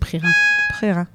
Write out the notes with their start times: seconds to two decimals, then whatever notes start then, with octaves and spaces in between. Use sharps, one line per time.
0.24 G#5